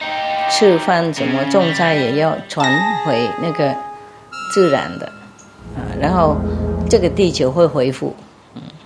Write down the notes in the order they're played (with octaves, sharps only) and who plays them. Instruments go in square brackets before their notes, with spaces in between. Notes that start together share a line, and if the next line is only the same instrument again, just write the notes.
[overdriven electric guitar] D#4 G4
C#3
G3
[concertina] G#4 [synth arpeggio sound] A5 A#6
[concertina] E6 F6
[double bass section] A#1 E2 A#2 F3 G#3 A3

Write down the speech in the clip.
吃饭怎么种菜也要传回那个自然的啊，然后这个地球会恢复，